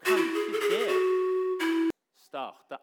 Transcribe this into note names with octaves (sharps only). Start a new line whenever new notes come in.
F#4
E4
G#4
A4
G#4
A4
G#4
F#4
E4